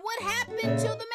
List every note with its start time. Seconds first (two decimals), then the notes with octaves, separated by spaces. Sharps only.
0.20 G2
0.48 F#4 A4
0.62 A#2 C#3 C4 G#4 C#5 E5
0.83 D#5